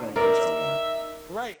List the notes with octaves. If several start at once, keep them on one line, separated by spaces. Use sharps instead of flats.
D#4 A#4 D5 E5